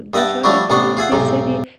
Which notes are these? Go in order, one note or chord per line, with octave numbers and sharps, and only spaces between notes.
G2 D#5 E5 F#5 G5 A5
F3 G3 A3 D4 E4 F#4
A1 C3 B3 D4 F#5 C#6
F4 G#4 E5 F#5
B1 E2 G#2 C3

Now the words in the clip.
دچار یه سری